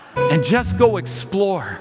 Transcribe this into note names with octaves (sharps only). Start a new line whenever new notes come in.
C#3 B4
E2
F#2
A2
B2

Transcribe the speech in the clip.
and just go explore.